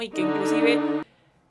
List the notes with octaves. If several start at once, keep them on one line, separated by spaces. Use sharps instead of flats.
D3 D4 D#4